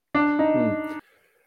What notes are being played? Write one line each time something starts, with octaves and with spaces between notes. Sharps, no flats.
D4
D#4